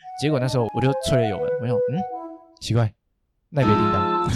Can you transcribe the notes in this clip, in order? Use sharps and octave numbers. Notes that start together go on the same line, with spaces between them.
F#5
D#5
D4
G#5
G#5
C5
E5
F#5
B4
B4
F#5
E4
F3 G#3 C4 D#4 F4 A5 E6